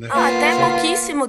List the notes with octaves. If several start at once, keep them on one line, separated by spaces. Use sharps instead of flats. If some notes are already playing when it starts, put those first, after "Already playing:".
A#3 B3 F4